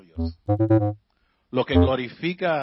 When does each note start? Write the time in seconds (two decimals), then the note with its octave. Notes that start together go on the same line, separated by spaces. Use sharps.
0.17 E2
0.48 G#2
0.59 A2
0.70 A2
0.80 G#2
1.74 F2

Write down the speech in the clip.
Dios. Lo que glorifica